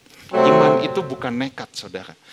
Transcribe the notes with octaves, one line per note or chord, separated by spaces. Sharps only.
C3 F#3 A3 C4